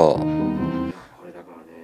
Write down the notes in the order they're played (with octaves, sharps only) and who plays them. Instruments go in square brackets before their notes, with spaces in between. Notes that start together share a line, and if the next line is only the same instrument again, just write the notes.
[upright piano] D#2 [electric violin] D#4
[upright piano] D#3 G3 B3
[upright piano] E2 [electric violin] C4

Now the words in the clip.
これだか